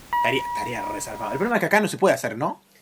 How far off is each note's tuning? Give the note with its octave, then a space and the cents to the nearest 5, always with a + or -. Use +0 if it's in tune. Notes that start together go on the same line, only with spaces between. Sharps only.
B5 -45